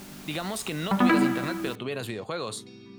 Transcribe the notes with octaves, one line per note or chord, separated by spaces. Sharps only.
G3
B3
E4